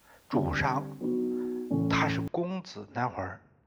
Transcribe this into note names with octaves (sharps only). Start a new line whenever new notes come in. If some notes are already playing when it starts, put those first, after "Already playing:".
D3 G3 C4
F#3 B3 D#4
A2 E3 A3 C#4